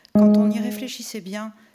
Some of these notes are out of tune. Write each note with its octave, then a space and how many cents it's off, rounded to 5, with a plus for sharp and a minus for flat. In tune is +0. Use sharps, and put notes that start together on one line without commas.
G#3 +15